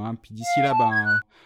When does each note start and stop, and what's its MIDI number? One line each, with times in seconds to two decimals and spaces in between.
0.42 0.68 77
0.69 0.88 81
0.91 1.02 92
1.04 1.17 90